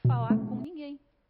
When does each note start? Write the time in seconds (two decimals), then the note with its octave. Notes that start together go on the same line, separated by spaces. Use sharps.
0.05 B2
0.30 A3